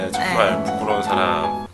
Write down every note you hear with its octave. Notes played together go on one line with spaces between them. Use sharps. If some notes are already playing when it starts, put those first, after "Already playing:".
Already playing: G#2 E3 A3 C#4
F#5
G#2 E3 A3 C#4 E5
F#5
F#5
A5
G#2 F#3 B3 G#5
A5
G#5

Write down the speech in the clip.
네, 정말 부끄러운 사람.